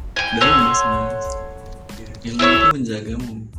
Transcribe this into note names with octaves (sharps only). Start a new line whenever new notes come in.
G5 G#5
A4 C#5 F#5 C6
E4 A4 C#5 C#6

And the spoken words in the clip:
dalam sebenarnya Ya, ilmu itu menjagamu.